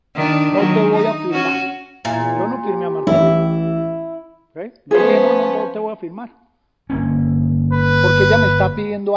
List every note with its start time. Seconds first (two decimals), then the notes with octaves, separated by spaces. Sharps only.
0.15 D#3 D4
0.52 D#3 F#3
0.93 D#4
1.32 C#4 F#4
2.05 E2 A#2 E4
2.64 G4
3.07 A1 E3 E4
4.91 F3 B3 C#4 G#4 C5
6.90 G1 A#3 C#4
7.72 B4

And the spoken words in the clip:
No te voy a firmar. Yo no firmé a Martica. Yo le dije, no, no, no te voy a firmar. Porque ella me está pidiendo